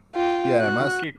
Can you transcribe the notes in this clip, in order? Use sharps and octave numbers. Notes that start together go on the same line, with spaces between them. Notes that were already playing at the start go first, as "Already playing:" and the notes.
F4 G5
F#4 F#6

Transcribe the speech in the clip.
Y además, que